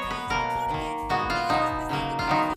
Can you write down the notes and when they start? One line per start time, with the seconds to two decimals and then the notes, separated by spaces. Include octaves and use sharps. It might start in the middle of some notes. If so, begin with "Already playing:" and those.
Already playing: F#3 B3 C#5 D#5
0.11 B4
0.30 B2 A#3 A#4
0.70 D#3 A#3
1.09 A#2 G#3 B3 F#4
1.30 F4
1.49 B2 F#3 B3 D#4
1.89 C#3 F#3 A#3
2.19 F4
2.27 D#3 F#3 B3 D#4